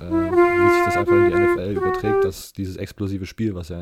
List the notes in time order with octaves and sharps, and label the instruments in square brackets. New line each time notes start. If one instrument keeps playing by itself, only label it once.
[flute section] E4
F#4
F4
F4
F4
G4
F#4
G4